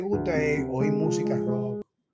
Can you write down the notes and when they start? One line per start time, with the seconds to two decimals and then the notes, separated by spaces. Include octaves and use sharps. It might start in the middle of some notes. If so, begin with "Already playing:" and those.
0.13 D2
0.35 C3
0.58 C3
0.80 G#3
1.03 F3
1.25 G#3
1.48 G#3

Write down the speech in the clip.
gusta es oír música rock,